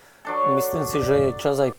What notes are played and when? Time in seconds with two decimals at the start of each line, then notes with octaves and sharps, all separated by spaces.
0.25 F#3 D4 A4
0.94 D5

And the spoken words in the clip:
Myslím si, že je čas aj